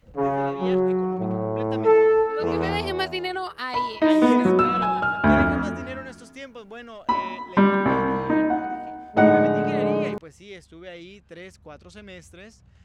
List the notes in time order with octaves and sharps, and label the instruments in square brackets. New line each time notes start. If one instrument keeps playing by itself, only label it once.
[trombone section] C#3
F#3
A2
A4
E2
[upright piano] B5
D#4
B3
F#3
E6
G#5
F6
D2
F2
[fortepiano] B5
G3
C2
D#4
F#5
[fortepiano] A2 D#4 F#5 [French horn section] D3 F3 G#3